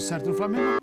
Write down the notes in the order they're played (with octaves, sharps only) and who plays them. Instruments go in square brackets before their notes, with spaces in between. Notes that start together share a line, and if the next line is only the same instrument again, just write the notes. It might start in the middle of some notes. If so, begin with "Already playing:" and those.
Already playing: [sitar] G2
[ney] G4
[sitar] A2 [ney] G4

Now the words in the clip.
certo no Flamengo,